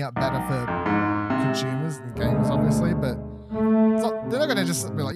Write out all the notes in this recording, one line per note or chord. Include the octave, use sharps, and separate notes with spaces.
B1
F2
G#2
C3
D2 B2 G#3 A3
A3
C3
G#2